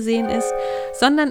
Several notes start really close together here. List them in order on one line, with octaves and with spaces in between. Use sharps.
G5 C5 F#5 G#4 D5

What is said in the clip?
sehen ist, sondern